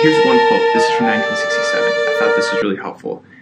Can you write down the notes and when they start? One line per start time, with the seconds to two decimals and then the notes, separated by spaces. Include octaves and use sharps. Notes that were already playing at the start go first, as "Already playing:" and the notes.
Already playing: A#4
0.08 A5
0.74 D#5
0.88 F5
1.01 D5 G5
1.18 G4
1.25 A4
1.49 A#4
1.61 A4
1.72 A#4
1.95 A#4
2.05 A4
2.15 A#4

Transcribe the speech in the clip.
Here's one quote. This is from 1967. I thought this was really helpful.